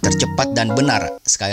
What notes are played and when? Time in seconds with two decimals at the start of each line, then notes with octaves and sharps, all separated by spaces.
0.03 F#2 D#3 A#4 A#5
0.40 C#4
0.69 C#4 B4 F5